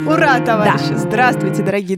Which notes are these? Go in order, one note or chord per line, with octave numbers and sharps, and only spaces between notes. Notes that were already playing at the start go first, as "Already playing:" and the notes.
Already playing: D#3
F3
F3
D#3
D#3
C#3
D#3
D#3
F3
G#3
D#3
D#3
D#3